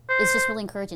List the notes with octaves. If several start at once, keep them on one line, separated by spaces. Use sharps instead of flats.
C5